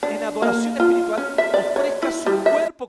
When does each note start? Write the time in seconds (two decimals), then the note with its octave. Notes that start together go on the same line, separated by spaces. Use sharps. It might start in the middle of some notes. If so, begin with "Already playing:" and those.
0.03 D4
0.42 A#3
0.80 F4
1.18 C#4
1.38 E5
1.54 D5
1.76 C#5
2.02 E4
2.26 G3
2.46 E5